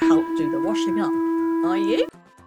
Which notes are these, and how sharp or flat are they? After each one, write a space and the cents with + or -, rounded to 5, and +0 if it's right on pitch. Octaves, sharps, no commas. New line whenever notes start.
E4 +0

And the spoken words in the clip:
help do the washing up. Are you?